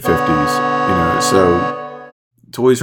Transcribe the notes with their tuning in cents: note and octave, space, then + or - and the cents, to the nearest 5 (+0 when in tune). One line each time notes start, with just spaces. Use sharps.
D3 +0 B3 +10 C#5 +0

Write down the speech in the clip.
50s, you know, so toys